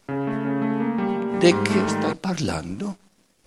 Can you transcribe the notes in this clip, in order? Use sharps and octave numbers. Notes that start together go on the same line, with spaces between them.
C#3
A3
C#3
A3
A#3
G3
G3
G3
G#2
A3
D#3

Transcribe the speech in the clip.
Di che stai parlando?